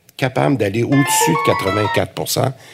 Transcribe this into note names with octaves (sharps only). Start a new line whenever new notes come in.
F4
A5
A#4
C#6
B5
E5
A#5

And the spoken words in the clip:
capable d'aller au-dessus de 84%